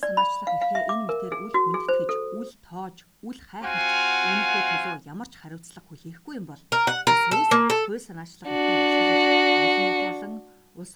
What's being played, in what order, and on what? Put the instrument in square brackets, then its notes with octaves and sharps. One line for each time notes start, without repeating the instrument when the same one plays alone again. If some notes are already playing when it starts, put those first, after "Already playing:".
[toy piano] D5
B5
F5
F5
E5
D6
A#4
G#4
F#4
G#4
C5
A4
[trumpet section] C4 F4 F#4 F5 F#5 G#5
[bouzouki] A#4
F#5
A#4
A4
A#3
A4
[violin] D4 F#4